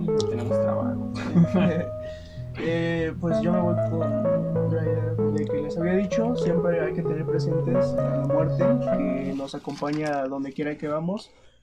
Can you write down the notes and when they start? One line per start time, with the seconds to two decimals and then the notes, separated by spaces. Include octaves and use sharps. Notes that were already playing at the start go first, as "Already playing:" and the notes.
Already playing: G#3
0.08 A4
0.19 G#2 G#4
0.50 G#3 C#5
0.82 B3
1.13 G#2
1.44 E2 D#5
1.75 E2
2.06 E2
2.37 B2
2.69 B2
2.99 E2
3.30 A3 E5
3.54 D#5
3.62 A2
3.77 E5
3.93 A3
4.01 D#5
4.24 E3 C#5
4.55 A2 B4
4.86 A2 B4
5.18 G#3 A4
5.49 G#3 B4
5.81 F#2 D#5
6.12 E3 C#5
6.35 B4
6.41 F#2 A4
6.49 B4
6.58 G#4
6.72 E3 G#4
6.81 F#4
7.05 C#3 G#4
7.28 A4
7.36 C#3
7.52 B4
7.68 B3
7.75 C#5
7.98 C#3 D#5
8.30 C#3 C#5
8.61 B3 C#5
8.87 E5
8.92 F#3 D#5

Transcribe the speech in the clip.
Sí, tenemos trabajo. Eh, pues yo me voy con la idea de que les había dicho, siempre hay que tener presentes a la muerte que nos acompaña a donde quiera que vamos,